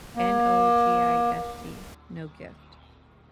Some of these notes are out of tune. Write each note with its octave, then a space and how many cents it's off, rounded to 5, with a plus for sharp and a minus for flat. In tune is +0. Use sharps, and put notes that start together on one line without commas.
A#3 +30